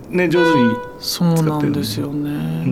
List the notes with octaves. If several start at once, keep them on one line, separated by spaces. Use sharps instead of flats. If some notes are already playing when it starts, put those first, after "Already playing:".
B4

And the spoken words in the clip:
ね、上手にそうなんですよね。